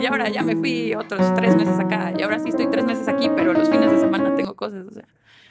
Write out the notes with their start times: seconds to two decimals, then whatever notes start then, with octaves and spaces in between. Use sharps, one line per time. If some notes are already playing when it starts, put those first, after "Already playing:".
Already playing: C4
0.10 A3
0.25 G#3
0.40 E3
1.19 F#3
1.46 F#3
1.51 E3
1.66 F#3
2.14 D#4
2.30 D#4
2.45 E4
2.54 C4
2.61 C#4
2.77 C4
3.07 C#4
3.24 D#4
3.39 E4
3.55 D#4
3.72 C#4
3.87 E4
4.02 D#4
4.18 C#4